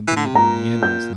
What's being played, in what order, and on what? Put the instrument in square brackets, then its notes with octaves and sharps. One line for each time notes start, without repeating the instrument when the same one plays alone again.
[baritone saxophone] E3
D3
C3
[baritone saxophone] A#2 [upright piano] A#5
[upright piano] G6